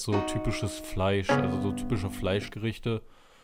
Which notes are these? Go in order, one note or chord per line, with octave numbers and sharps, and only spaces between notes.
D#4 F#4
G2 C#3 B3 C#4